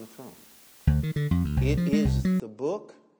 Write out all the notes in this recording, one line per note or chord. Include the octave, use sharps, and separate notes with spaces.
D2
D#3
D3
F2
D2
C2
F3
G#3
C2
F#3